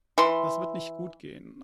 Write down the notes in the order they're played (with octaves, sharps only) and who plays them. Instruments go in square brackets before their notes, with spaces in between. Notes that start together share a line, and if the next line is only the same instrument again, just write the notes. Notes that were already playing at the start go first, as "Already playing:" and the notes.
[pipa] E3 C6